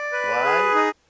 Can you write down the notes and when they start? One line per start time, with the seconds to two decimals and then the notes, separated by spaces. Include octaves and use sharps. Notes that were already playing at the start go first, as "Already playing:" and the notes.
Already playing: D5
0.12 B4
0.44 G#4
0.74 D#4